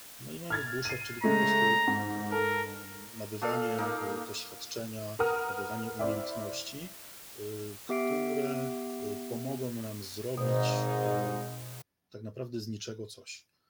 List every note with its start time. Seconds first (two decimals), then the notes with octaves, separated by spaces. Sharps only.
0.50 F6 G#6 A6
0.85 C7 D#7
1.24 C#3 G#3 A3 A#5
1.87 G#2
2.32 A4 A#4
3.41 A#2 A4 F5
3.78 A#3 D#4 D6
5.19 A#4 B4 F#5 A#5 D#6 F6
5.99 E4 C5 D5 E5
7.89 B3 G4 E5 C7 D7
10.38 G#1 G#2 B2 D#4 C5